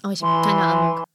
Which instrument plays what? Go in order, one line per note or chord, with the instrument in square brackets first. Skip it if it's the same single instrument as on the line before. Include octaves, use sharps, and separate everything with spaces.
[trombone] E3 [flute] C6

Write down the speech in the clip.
Oh, ich habe keine Ahnung.